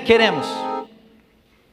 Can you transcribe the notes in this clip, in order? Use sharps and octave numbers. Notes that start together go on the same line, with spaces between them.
C4 D#4 G#4 A4 G#5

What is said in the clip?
Queremos.